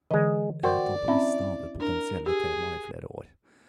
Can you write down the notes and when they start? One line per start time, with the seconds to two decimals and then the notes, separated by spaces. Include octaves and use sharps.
0.11 D3 E3 G#3 D#5
0.63 F#4 A#4 C5 D5 G5
1.08 C4 C#4 E4
1.80 D4 A#4
2.26 G4 G#4